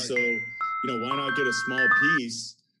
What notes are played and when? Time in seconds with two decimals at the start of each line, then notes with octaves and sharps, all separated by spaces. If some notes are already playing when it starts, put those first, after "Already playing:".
0.16 C7
0.61 E6
1.11 C#6
1.29 G6
1.78 A6
1.91 D#6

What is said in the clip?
so you know, why not get a small piece